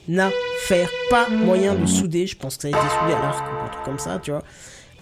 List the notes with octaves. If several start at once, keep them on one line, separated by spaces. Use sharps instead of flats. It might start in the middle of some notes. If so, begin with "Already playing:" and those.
B4
A3
F#2
C#2 A4 D#5 C6